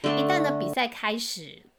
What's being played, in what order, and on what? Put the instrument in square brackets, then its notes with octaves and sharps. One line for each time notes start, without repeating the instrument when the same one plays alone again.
[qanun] D3 A3 D4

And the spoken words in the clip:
一旦呢比赛开始。